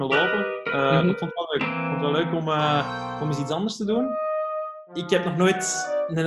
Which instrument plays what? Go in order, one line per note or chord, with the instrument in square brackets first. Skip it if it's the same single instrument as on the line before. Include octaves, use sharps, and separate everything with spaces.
[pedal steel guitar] G4 A#4 B4 D#5 F#6
A#4 B4
E3 A#3 C4
[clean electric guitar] B1 [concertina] A#3 A4 C5 [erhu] G5 [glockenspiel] C6 C#6
[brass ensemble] D#5
F3
E2 D#3 C#5 F#5
C4 D#4 F#4 C#5 D5